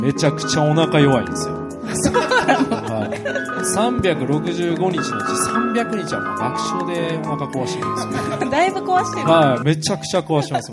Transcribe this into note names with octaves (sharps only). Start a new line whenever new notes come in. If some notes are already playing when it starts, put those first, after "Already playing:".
Already playing: C6 D#6
D#3 G#3
C3 D#6 F#6
F#3 A3
E2 D#6 F#6
D#3 G#3
F#2
D#3 F#3 A3
F#2 E6 G#6
D#3 G#3
A2
G#3
C3 F#6
G#6
D#6 F#6
F#3 A3
C3
E3 A3
F#2
D#3 F#3 A3
C3 E6 G#6
D#6 F#6
F#3 A3 C#6 E6
C#6 E6
F#2 E6 G#6
E3 A3
F#2 D#6 F#6
C6 D#6
E3 A3 A5 C#6
A5 C#6
F#2 G#5 C6
D#3 A3
F#2 A5 C#6
D#3 F#3
A2 C6 D#6
G#3
F#2
C#3 G#3
A2 C6 D#6
G#5 C6
E3 A3 E6
D#6 F#6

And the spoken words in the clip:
めちゃくちゃお腹弱いんですよ、はい、365日のうち300日はもう楽勝でお腹壊してるんですよ。だいぶ壊してる、はい、めちゃくちゃ壊してます。